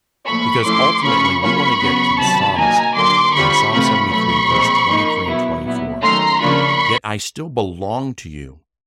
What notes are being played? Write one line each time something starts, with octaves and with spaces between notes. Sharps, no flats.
A#2 F3 A3 B5 C#6
F3 A3 C#4 E4 C6 D6
C#3 F3 A3 C#4 F4 B5 C#6
F#3 A#3 C#4 F4 B5 C#6
C#3 F#3 B3
C3 D#3 F#3 A5 B5
A#2 F#3 A#3 D#4 G#5 A#5
D3 F#3 A#3 C6 D6
D3 G3 C4 F4 B5 C#6
C3 E3 A3 C4 F4 B5 C#6
B2 F#3 A3 B5 C#6
A#2 F3 G#3 C4
F3 A#3 D#4
B2 F#3 B3 E4
A#2 F#3 B3 E4
D#3 F#3 A3 C#4 A#5 C6
C#3 F3 A#3 D4 F4 B5 C#6